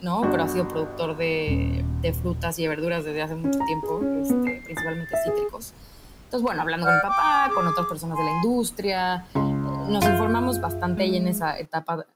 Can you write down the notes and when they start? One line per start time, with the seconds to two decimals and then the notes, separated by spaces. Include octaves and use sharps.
0.23 G1 D4 F#4
1.47 D#1 C#4
3.44 C#4
3.60 A#5
3.83 G#4
4.01 C#4
4.29 B3
4.47 C7
4.77 A6
5.13 E5
5.27 G#4
6.84 D5 F#5 F6 G6
7.08 G5 D6
7.48 G#4 D6
8.15 G#5 C6
9.35 C#2 C#4 C6
10.02 F#2 F4 G#4 E5 G6
10.97 G#3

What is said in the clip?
¿no? Pero ha sido productor de, de frutas y verduras desde hace mucho tiempo, este, principalmente cítricos. Entonces, bueno, hablando con mi papá, con otras personas de la industria, eh, nos informamos bastante ahí en esa etapa